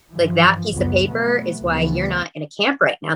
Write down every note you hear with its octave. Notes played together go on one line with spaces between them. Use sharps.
G2 E3 F3
C#2 F#2 F#3 B3
B2 F#3 A3 B3
D2 C#3 E3 F3 B3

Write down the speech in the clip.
Like, that piece of paper is why you're not in a camp right now.